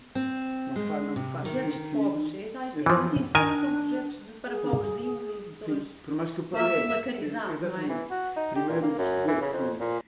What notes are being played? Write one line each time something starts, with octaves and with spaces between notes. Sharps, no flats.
C4
G#3
C3
D#3
E3 F3
D#3 D4 A#4 G#5
G#4
E5
E3
F#4
D#4
G4
A#2
A#3
F#2
E3
C#3
F2
A#2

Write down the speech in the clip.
não, faz, não me faz projetos sentido... Projetos de pobres, é, isto é muito interessante porque são projetos de, para Sim. pobrezinhos e pessoas Sim, por mais que eu façam é, uma caridade, exatamente. não é? Primeiro perceber que